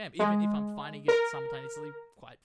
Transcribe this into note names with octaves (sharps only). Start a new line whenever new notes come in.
G#3
A#4